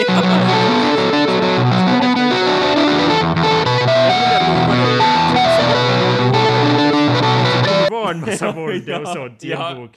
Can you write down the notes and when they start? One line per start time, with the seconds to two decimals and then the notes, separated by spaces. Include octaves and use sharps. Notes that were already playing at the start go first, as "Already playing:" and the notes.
Already playing: B4
0.08 F#3
0.23 F#3
0.38 B2
0.48 F#4
0.53 F#3 A4
0.68 B3
0.83 D4
0.98 F#3
1.13 D4
1.28 F#3
1.42 F#3
1.57 B2
1.71 F#3
1.87 B3
2.02 B3
2.16 B3
2.31 F#3 F#4
2.47 D4
2.61 D4
2.76 D4 E4
2.87 E2 F#4
2.99 B4
3.06 E2 A4
3.21 E2
3.36 E2
3.43 A4
3.51 E2
3.66 B2 B4
3.81 B2
3.88 E5
3.95 B2
4.10 E2 F#5
4.25 E2
4.40 E2
4.55 B2
4.70 B2
4.84 B3
4.99 E2 A5
5.15 E2
5.29 B2
5.36 F#5
5.44 E2 E5
5.59 B2 D5
5.69 A4
5.74 B2 B4
5.89 F#3
6.04 B2
6.19 B2
6.33 B2 A4
6.48 B2
6.63 D4
6.78 D4
6.93 D4
7.08 B2
7.15 B4
7.23 B2 A4
7.37 F#3
7.45 B4
7.52 B2
7.63 B4
7.67 E3 D5